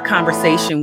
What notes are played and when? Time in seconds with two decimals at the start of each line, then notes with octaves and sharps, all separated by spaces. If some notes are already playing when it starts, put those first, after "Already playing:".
Already playing: A2 E3 B3
0.15 D4
0.29 F4
0.43 E4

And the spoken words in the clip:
conversation